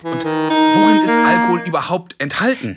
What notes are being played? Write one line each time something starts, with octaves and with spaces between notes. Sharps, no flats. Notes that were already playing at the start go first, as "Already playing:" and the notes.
E3
D#3
D#4
A#3